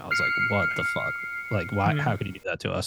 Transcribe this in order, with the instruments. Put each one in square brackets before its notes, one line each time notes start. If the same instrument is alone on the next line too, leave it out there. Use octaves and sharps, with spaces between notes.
[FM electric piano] F6 C7 C#7